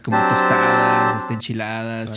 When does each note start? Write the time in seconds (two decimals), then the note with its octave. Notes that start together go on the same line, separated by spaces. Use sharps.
0.12 F#3 C4 D4 G4 C5 A5